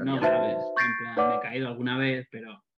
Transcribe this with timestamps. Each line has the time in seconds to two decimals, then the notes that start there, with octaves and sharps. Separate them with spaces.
0.22 D#4 F#4 B4 C5 E5 A5
0.76 C#6 G6 A6 A#6 C7 D7
1.16 D#4 B4 C#5 D5 F#5 D6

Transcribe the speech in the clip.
No graves, en plan, me he caído alguna vez, pero